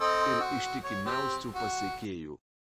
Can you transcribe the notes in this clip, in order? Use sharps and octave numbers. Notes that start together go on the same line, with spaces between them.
C4 A4 D#5
F#4
C#5
C4 G4
F#4